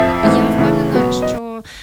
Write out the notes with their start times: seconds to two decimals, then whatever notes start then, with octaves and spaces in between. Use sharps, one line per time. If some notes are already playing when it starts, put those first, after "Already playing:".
Already playing: F2 F3 E5
0.23 G#2 E3 A3 C4
0.58 C#3 E3 A3 C#4
0.94 B2 F#3 B3
1.22 D#5